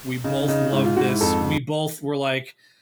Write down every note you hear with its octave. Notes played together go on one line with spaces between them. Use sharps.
C#3 D#4
C#3 D#4
G#2 E4
F4
G#2 F#4
E4
F2 A4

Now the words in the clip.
We both loved this. We both were like,